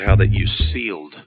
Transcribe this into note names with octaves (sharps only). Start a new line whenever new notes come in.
D#1 G#2
D#2